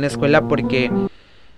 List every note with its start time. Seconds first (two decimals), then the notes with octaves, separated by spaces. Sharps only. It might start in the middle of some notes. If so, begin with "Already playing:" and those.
0.10 A#2
0.36 A#2
0.63 B3
0.90 G3